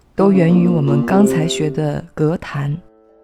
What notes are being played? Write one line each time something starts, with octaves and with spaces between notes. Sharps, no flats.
E3
C#3
A#2
A#2
A#2
C3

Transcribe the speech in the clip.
都源于我们刚才学的《格谈》，